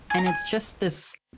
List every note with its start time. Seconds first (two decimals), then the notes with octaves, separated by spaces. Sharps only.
0.10 G#5
0.18 A#5
0.26 G#5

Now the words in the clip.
And it's just this